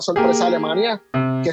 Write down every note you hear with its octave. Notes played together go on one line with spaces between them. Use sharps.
A#3 G4 G#4
C3